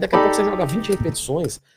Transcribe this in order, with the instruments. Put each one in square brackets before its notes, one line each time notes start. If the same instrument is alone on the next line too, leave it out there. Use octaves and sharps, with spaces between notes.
[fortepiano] D#4 G4 A4 D5 B5